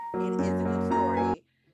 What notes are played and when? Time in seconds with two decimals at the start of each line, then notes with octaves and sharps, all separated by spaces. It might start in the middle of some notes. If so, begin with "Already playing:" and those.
Already playing: A#5
0.14 F#3 A#3
0.39 F#2
0.65 F#3 A#3
0.90 F#2 A#5
1.17 F#3 A#3 G#5